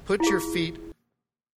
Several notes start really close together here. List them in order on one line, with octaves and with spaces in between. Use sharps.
E4 F5 G#4 F4